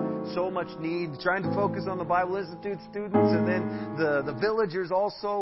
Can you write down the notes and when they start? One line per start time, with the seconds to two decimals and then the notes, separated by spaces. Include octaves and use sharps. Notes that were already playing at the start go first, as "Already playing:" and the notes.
Already playing: D#3 F#3 A3 C4 E4
1.44 A2 E3 C4
3.14 A2 G#3 D#4 G#4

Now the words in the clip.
so much need, trying to focus on the Bible Institute students, and then the, the villagers also.